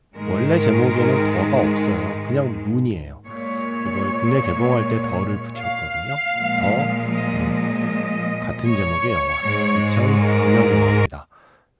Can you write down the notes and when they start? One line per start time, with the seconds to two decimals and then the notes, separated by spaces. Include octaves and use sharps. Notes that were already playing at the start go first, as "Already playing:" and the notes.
0.16 G#2 D#3 G#3 A#4
3.25 A#2 G#3 C#5
5.57 F5
6.35 A#2 F3 G#3
7.12 D#5
7.51 D#5
8.67 C#5
9.44 G#2 G#3
10.21 A#4